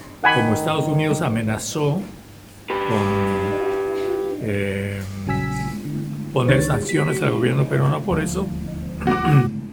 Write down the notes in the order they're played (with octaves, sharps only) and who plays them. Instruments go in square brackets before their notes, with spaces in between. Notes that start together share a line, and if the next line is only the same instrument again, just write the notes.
[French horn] D#3 [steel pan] F#5 G#5 B5
[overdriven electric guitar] G4 B4
[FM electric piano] A#1 C#3 F#3 G#5 E6 B6
D3
C#2 D3 D#3 C#5 A6
B6
[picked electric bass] D#1 D2 F3
[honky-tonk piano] F#4 D6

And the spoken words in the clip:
como Estados Unidos amenazó con eh, poner sanciones al gobierno peruano por eso,